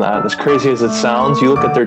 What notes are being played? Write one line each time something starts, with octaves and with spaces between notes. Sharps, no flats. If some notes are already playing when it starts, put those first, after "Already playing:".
Already playing: F#3
D4 E6
D4 D6
A3
A#3 C#6
D3 D6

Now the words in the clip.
that. As crazy as it sounds, you look at their